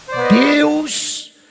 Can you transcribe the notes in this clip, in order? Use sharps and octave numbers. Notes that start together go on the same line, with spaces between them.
B3 B4 C5 D5 D#5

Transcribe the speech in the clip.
Deus